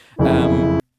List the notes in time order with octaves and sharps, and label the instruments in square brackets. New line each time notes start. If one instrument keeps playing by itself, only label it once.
[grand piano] F#1 F2 C#3 [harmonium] E4